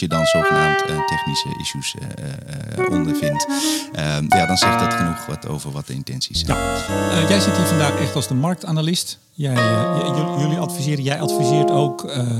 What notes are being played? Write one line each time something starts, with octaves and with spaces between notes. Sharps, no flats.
E5
G4
A#5
F#4
D4
D4
D5
A#5
C#4
D#4
F#5
A#2
E2
F1 A#3 C#4 E5 F5
G2 E3 D4 D#4 A4 C#5 E5
F3 C#5 D#5
G#3 F4